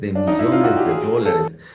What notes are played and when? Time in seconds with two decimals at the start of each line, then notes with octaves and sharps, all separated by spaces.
0.15 D4
0.27 D#4
0.39 E4
0.52 F4
0.64 F#4
0.77 G4
0.89 G#4
1.26 A4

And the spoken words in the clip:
de millones de dólares.